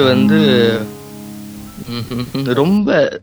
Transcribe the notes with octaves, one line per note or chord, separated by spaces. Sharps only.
G#2 C#3 G#3